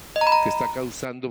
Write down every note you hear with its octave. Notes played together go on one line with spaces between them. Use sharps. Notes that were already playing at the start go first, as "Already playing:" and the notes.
D#5
A#5
B5
A#5